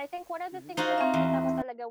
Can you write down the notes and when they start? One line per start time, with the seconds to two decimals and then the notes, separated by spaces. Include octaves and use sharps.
0.77 D#4 F4 F#4 C5
0.98 C4 E5
1.14 E2